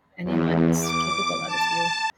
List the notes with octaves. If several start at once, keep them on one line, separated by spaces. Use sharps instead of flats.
E2
D6
A5